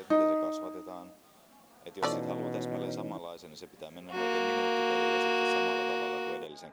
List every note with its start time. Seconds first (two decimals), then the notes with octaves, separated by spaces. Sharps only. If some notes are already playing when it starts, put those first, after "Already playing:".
0.10 D#4
2.03 B2 E3 F3 A3 C#4 D#4 D5
4.11 A#3 F#4